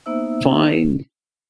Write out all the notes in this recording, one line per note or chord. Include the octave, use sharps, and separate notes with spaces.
A#3 B3 D#4 C5 E5 E6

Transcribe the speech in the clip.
find